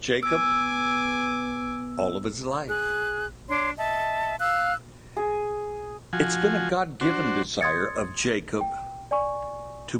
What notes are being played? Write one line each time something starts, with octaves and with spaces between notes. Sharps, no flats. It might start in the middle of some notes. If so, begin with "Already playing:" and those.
B3 G#5 D6 E6
G#4 F#6
D4 C#5 C6 D6
D#5 E5 A5
F5 E6 F#6
G#4
F3 F#4 G#5
D4 F#4 C5
C6 D#6 G#6 A6 C#7
G5
D5 G#5 C#6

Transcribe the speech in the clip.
Jacob all of his life. It's been a God given desire of Jacob to